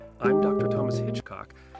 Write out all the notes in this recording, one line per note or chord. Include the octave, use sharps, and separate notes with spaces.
G#3 G4
G#3
A#2
A#2
A#2